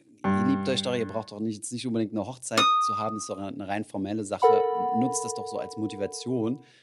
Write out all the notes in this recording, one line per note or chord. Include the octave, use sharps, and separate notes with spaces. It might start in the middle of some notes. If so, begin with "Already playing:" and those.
G2
D#6
A4 A#4 F#5 B5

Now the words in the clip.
ihr liebt euch doch, ihr braucht doch nicht, nicht unbedingt eine Hochzeit zu haben, ist doch eine rein formelle Sache. Nutzt das doch so als Motivation,